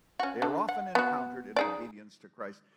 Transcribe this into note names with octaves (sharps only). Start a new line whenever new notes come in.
C#4 F#4
D3
F#5
B3 F#4
D#4 G#4 D5